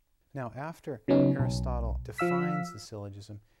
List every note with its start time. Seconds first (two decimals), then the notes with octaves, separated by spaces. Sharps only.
1.08 C#3 F#3 B3 C#4 D#4
1.40 B1
2.18 F3 F5 E6 B6